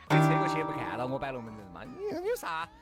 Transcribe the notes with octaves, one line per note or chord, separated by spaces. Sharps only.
D#3 D4 E4 G4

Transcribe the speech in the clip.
可以车过去不看到我摆龙门阵嘛？你你有啥？